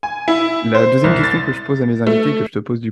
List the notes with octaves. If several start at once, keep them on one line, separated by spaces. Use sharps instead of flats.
G#5
E4
C5
C2
A6
A3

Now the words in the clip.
La deuxième question que je pose à mes invités, et que je te pose du